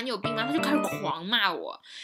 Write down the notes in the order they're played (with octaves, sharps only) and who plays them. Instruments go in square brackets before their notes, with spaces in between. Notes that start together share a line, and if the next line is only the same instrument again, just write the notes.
[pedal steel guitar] D3 E5
F5
G3 A#3 D4 E5
D#5
D3 E5